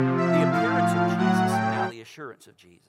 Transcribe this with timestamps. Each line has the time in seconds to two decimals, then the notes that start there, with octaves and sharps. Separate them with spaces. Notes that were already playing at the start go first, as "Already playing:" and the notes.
Already playing: C3 F3
0.17 E5
0.50 A2 F3 F5
1.17 A2 F#3 F#5
1.51 G5